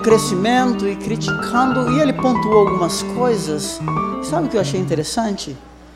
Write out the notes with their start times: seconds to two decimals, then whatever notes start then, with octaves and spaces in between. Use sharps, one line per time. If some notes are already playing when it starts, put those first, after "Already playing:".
Already playing: G3 D#6
0.10 D3 C#6
0.26 B3
0.42 G3
0.58 G3
0.74 D#4
0.90 G3
1.06 D#3
1.23 G3
1.28 F6
1.39 G3 E6
1.54 D#4 F6
1.65 E6
1.71 D#3 F6
1.87 D#3 D#6
2.03 E3
2.19 G3 C#6
2.35 E3 B5
2.52 E3 C6
2.67 G3 C#6
2.84 G3
2.99 G3
3.15 E3
3.33 G3
3.48 G3
3.64 E4
3.80 D#3
3.88 C#6
3.96 G3 D6
4.12 C4
4.28 D#3
4.45 E4
4.60 C#3
4.77 C#3